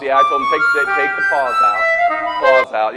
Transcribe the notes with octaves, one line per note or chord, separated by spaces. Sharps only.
D6
C#6
F6
G4
G6
E6
E5
F5
D#4
B5
C5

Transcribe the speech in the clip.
Yeah, I told him, take the, take the paws out. Claws out.